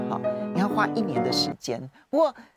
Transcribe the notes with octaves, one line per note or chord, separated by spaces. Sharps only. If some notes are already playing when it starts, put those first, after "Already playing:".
Already playing: B2 G#3
B2
G#3 D#5
G#3
B3
D3
D3
A#3
F#3 F5
D3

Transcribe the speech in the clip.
哈，你要花一年的时间，不过。